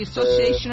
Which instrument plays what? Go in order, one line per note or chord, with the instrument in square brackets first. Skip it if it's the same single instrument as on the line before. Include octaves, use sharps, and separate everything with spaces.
[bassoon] B2